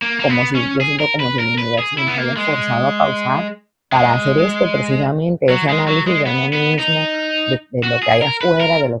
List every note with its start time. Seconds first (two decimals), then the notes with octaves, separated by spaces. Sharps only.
0.02 A#3
0.20 A#3
0.29 B3
0.55 C#4
0.81 G#4
1.00 A#4
1.20 B4
1.39 A#4
1.59 B4
1.79 G#4
1.98 E4
2.08 B3
2.18 A#3
2.37 G#3
3.92 G#3
5.49 F#3
5.69 G#3
5.87 F#3
6.07 G#3
6.26 B3
6.53 B3
6.79 D#4
7.83 F#4
8.03 G#4
8.22 A#4
8.41 B4
8.61 A#4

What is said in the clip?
como si, yo siento como si el universo nos haya forzado a pausar para hacer esto precisamente, ese análisis de uno mismo, de, lo que hay afuera, de lo